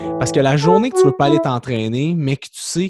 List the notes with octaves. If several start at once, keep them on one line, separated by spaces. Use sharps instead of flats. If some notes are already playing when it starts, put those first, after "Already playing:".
Already playing: A2 E3
A4
F#4
E4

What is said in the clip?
parce que la journée que tu ne veux pas aller t'entraîner, mais que tu sais